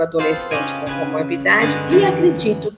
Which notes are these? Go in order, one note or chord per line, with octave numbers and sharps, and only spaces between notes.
B3 C4 F4 A4 C5
C#3 C#4 D4 G4 D#5 G#5
C#3 B4 G#5
G2 D3 G#3 B3 B4 F#5
F#2 D3 E3